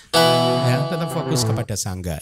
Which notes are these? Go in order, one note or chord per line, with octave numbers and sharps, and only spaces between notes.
B2 E3 B3 E4 B4
C3
C3
B2
A2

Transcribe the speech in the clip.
Ya, tetap fokus kepada sangga.